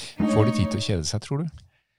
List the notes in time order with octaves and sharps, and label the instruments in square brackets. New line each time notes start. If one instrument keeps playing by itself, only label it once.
[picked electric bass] G#3 A3 D4 [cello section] D#4 C#5